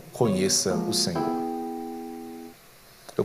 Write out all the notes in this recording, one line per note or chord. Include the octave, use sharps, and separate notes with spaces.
D#3 B3 C#5
F3 G#3 A#3 F#4
B3 E4 G#4 G5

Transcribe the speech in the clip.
conheça o Senhor. Eu